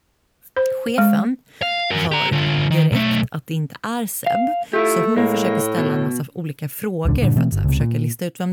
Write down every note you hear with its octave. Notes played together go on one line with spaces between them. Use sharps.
C5
G#3
F5
F#4 A#4
G4 A#5
D3 F4
D#3
B1 A3
F5
A3 E4 F4 G4
A2 G#3 A#3
B2
D#1 C2 D3
G2 A#2 D3
B2 E3 A3 C4
G1
C#2 C3
A#2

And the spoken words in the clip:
Chefen hör direkt att det inte är Seb, så hon försöker ställa en massa olika frågor för att här, försöka lista ut vem